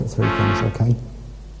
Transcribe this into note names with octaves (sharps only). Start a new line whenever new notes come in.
F3 A3 C#4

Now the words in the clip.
at three things, okay?